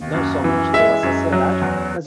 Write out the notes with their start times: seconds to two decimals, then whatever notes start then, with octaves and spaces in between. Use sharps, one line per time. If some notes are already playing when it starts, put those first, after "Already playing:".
Already playing: D#2
0.14 F#2
0.44 E3
0.73 G#3 E5
1.03 F#2
1.32 F#3
1.61 E2